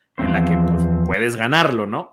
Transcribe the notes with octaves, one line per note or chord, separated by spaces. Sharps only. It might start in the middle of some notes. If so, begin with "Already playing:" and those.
E2 F3 C4 C5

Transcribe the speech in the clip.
en la que pues puedes ganarlo, ¿no?